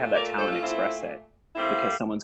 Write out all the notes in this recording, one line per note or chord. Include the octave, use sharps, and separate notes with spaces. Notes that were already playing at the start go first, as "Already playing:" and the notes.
Already playing: A#2 A3
A#4 D5
A4 C5
F4
C4 E4
A2 G3 A#3 C4 E4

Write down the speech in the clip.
have that talent, express it because someone's